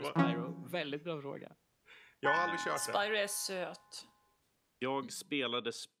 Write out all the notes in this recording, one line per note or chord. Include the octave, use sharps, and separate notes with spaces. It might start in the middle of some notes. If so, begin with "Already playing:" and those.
E3 F3 C#4
G#5 C6 F#6 A6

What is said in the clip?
Med Spyro? Väldigt bra fråga. Jag har aldrig kört Spyro det. Spyro är söt. Jag spelade